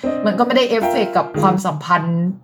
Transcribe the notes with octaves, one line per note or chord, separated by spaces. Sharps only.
C4 D4 D#5
F4 A#4 E5 F5 G5
D#3 G#3 F4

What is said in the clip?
มันก็ไม่ได้เอฟเฟกกับความสัมพันธ์